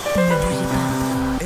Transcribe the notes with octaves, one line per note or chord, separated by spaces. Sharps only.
D5
C5
G3 B4
C3
C3
C3
C3